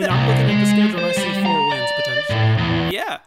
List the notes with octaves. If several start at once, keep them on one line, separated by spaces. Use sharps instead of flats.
C2
G#3
C5
G3
A#5
D5
A2
E2